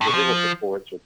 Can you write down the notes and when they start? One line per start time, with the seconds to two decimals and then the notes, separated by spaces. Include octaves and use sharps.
0.01 G2
0.07 B2
0.14 F3